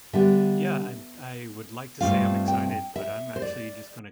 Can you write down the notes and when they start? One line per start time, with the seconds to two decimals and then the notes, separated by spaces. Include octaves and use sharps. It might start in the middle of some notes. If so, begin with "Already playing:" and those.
0.13 D3 G3 B3 E5
2.01 G2 D3 A3 C4 F4 F5
2.48 G5
2.96 E5
3.36 C5
3.42 D5